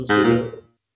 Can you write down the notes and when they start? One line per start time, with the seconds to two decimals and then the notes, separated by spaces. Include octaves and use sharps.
0.09 G#2
0.24 A#2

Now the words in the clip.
ou seja,